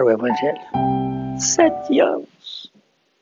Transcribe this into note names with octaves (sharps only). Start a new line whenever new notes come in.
F#5 A5
C2 C3 G3 E5 G5
E5
D5 F#5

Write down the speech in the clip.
o Evangelho. Sete anos.